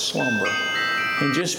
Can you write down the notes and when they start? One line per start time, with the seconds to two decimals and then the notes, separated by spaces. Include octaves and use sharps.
0.17 G6 E7
0.44 D#6 C7 C#7 D#7 F#7
0.74 E6 G6 A#6 B6
0.98 D7
1.17 D6 D#6 B6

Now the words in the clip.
slumber and just